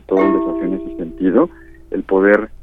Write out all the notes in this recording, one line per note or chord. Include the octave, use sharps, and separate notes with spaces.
E4 G4 E5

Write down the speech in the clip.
todo un desafío en ese sentido, el poder